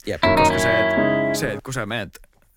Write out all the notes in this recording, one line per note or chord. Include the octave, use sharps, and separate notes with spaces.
F#2 D#3 A#3 E4
D#4
C#4 E4
C#3 G#3 D#4